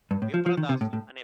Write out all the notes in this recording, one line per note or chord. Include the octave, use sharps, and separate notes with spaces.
G2
A2
F3
F3
D#3
C3
A2
A2